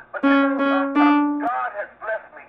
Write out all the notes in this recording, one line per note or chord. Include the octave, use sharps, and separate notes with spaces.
C#4
C#4
D4